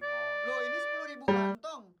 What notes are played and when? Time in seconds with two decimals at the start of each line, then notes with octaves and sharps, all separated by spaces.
0.03 D5
1.28 G3